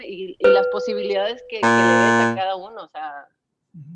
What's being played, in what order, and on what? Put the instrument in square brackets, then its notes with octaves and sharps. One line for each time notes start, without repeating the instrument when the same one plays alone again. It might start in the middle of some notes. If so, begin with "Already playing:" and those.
[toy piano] B4
[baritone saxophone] A#2